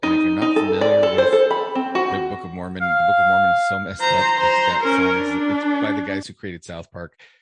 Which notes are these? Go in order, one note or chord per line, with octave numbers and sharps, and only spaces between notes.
D#4
D#4
A4
D5
A4
C5
A4
B5
C4
F#4
F5
C5 A#5
C5 A#5
C#4 A#4
D4